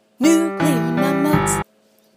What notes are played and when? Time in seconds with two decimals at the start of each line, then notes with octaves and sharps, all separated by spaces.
0.24 G3
0.60 E3
0.97 G3
1.33 G1